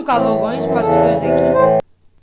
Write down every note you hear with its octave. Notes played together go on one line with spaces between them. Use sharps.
A2 E3
C4
A3
A3
F#2 E3 G#3
A3
C4
E2 C#3 E3 A4
E2 C3 E3
A2 E3 C5